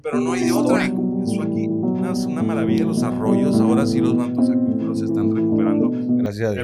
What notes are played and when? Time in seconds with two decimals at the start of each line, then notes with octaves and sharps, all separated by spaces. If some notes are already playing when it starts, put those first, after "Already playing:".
0.13 B2 G4
0.28 F#4
0.42 B2 E4
0.56 D4
0.70 B2 F#3
0.84 G3
0.98 B2 F#3
1.12 G3
1.26 A2 G3
1.41 E3
1.55 A2
1.69 E3
1.83 B2 F#3
1.98 G3
2.12 B2
2.40 A2
2.54 E3
2.68 A2 F#3
2.83 E3
2.96 B2
3.25 B2 G3
3.40 G3
3.53 A2 A3
3.67 E3 B3
3.81 A2 B3
3.96 E3
4.10 B2
4.38 B2 C4
4.67 A2
4.81 E3
4.95 A2
5.09 E3
5.23 A2
5.37 E3
5.52 A2 D4
5.66 E3 D4
5.80 B2 A4
6.08 B2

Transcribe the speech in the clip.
Pero no hay de Histórico. otra. En Suaki, una, una maravilla los arroyos. Ahora sí los mantos acuíferos se están recuperando. Gracias a Dios.